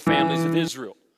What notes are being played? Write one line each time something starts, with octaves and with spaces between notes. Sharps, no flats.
E3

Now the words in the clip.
families of Israel.